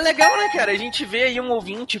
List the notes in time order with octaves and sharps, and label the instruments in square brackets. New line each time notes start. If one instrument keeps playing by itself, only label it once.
[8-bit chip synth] G#5 A#6